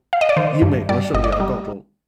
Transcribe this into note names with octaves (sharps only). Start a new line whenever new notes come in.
F5
D#5
D5
D#3 C5
G2
G3 D5
G1 D#5
D5
D#5
G3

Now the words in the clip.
以美国胜利而告终。